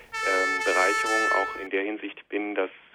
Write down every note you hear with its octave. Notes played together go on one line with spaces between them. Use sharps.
A4
A4
A4